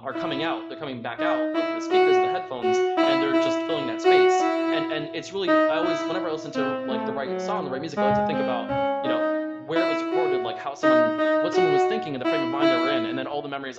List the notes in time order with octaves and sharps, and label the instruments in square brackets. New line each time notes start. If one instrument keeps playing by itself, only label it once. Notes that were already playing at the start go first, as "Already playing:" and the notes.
[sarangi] E4
D#4
E4
F#4
F#4
E4
E4
E4
F#4
E4
D#4
E4
C4
A3
F#3
G#3
C4
C#4
D#4
E4
F#4
D#4
D#4
F#4
E4
E4